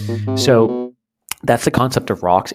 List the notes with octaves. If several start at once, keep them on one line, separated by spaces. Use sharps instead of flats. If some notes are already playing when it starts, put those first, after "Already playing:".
Already playing: G#2
A#2
C3
B2
A#2
B2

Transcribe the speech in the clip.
So that's the concept of rocks.